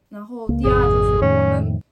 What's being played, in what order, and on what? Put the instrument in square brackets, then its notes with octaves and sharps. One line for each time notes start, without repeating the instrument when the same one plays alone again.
[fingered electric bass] C#2 A#3
[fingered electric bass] G#1 F2 C3 [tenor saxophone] G#4
[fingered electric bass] F2 A2 D#3 [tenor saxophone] C#4